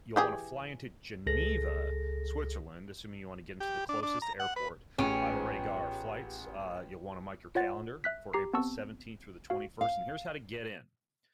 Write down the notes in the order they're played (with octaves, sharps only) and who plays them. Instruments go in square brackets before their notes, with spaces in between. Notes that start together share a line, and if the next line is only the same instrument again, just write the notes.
[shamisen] E3 G4 G#4
[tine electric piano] C#2 G#4 A4 A#6
[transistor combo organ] G4
D4
D4
A#5
F#5
B4
[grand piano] A1 G#4 D7 [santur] B3 F4 G4 [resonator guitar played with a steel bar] C#4
[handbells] F4 C#5 F#5 A6
E5 F#6 B6
G4 A#5 C7
B3 C4 A5 C#6 E6
F#4 F5
[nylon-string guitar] F5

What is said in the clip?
You'll want to fly into Geneva, Switzerland, assuming you want to get into the closest airport. I've already got our flights. Uh, you'll want to mark your calendar for April 17th through the 21st. And here's how to get in.